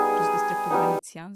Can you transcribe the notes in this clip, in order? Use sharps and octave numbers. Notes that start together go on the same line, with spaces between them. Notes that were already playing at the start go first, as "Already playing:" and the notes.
Already playing: G3 B3 D#4 G#4
G3 B3 D#4